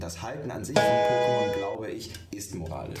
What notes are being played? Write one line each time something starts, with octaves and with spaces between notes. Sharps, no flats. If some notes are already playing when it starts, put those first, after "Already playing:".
G#3 B4